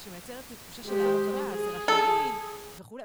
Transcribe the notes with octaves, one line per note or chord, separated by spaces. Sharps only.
G#3 G4 C5
G#4
A4